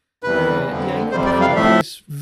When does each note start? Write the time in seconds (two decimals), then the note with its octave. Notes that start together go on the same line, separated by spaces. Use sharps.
0.23 E2 C3 E3 G3 B4
0.68 F2 D3 F3
1.11 F2 C3 G3 C5
1.26 D5
1.41 F5
1.55 A2 F3 A3 E5